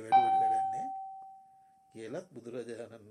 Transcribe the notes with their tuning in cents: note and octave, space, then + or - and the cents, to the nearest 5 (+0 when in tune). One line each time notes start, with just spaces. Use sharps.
G5 -25